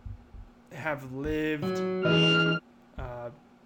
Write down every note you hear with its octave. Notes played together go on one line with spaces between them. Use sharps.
F#3
E3 G#4 D#5 F6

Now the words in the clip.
have lived uh,